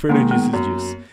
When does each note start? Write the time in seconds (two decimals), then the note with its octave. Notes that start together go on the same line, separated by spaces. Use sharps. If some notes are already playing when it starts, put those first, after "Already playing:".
0.09 D#3 G#3 A#3
0.31 B3
0.53 F#2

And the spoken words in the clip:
Fernandinho esses dias.